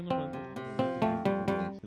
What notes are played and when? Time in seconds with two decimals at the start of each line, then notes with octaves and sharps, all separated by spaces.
0.10 F2 C4
0.33 C3
0.56 C3
0.79 F3 C4
1.02 F2 A3
1.25 F2 G3
1.48 F2 G3